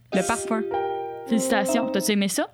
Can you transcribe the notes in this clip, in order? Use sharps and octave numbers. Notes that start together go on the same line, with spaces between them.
F4 G4 D#5
A#4 G5
C4
D#4 E5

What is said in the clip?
Le parfum. Félicitations. T'as-tu aimé ça?